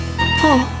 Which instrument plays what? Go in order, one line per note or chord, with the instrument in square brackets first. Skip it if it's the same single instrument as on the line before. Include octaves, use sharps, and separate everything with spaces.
[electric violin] A#5